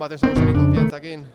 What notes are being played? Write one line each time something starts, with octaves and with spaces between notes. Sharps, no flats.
C4
G1 B2 D#3
F2 C#3 D4
C#2 D#3 A3